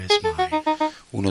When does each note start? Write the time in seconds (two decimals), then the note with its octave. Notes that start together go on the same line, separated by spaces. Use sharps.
0.10 G#4
0.24 A4
0.39 F#4
0.52 D#4
0.66 D#4
0.81 D#4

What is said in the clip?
is mine. Uno